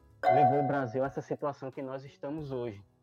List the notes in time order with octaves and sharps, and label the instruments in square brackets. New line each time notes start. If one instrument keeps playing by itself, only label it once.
[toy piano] C#5 E5 F#5